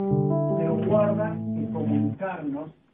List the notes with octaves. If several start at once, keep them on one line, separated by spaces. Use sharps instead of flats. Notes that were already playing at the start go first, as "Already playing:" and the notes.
Already playing: G3
D3
E4
G3
A2
E3
A3
A2
A3
A2
A2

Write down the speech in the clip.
pero guarda que comunicarnos,